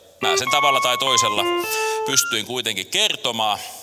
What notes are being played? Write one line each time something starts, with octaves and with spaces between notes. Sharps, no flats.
G4
C#6
C6
F4
A4
F6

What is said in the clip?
mä sen tavalla tai toisella pystyin kuitenkin kertomaan.